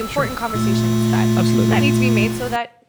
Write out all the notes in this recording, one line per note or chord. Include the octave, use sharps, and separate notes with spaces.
E6
A#2 A3 F4